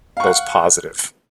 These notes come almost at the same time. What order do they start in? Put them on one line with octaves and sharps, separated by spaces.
F5 C#6 F#5 F#6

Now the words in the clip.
those positive